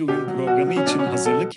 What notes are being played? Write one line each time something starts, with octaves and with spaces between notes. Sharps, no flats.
B2 G4
F#3
B2 F#4
F#3
C#4
B2 D4
C#4
F#3
C#4
B2 A4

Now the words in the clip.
uyum programı için hazırlık